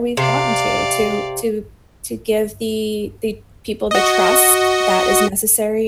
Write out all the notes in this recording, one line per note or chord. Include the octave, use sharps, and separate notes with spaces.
C3 D5 F5
F#4 D#5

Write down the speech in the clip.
we've gotten to to to to give the the people the trust that is necessary